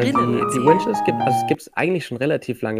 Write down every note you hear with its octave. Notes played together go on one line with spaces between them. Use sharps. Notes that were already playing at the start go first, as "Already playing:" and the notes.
Already playing: A#2
D6
G#3
D#6
D#4 A#5
G#5
A#2
G5